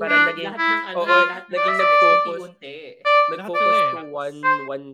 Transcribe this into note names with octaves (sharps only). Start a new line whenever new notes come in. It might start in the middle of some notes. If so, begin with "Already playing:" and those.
D4
E4
F4
D5
E5
D5
D5
D5
C5